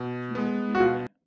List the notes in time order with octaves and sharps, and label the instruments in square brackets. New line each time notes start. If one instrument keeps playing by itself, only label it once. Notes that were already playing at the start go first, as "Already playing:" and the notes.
Already playing: [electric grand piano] B2
G#3 B3
[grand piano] F#4
[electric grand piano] B2 [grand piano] F4